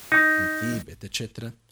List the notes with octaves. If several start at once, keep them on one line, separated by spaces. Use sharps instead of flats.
D#4